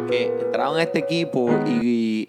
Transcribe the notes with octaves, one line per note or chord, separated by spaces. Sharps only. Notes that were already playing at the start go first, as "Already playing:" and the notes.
Already playing: A#2 B3 F4 F#4 G#4
B4
A#4
B4
C#5
B4
C#5
C#5
D#3 G#3 B3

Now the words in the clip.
que entraron a este equipo y,